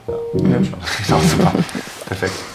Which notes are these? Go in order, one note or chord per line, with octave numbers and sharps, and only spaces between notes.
A#4
F#1 F#2 D#3
D#2 D#3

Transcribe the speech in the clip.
Ja, ja. schon. Genau, super. Perfekt.